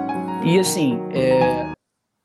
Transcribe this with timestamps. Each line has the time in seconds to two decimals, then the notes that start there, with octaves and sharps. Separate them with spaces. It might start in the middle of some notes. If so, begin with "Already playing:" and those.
Already playing: G#2 F#3 C#4 F#5
0.09 G#5
0.15 F#3
0.28 A#5
0.40 A#3
0.47 A#5
0.66 D#3
0.91 F#3
1.16 D#2
1.31 A#5
1.40 D#2 G#5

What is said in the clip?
E assim, é,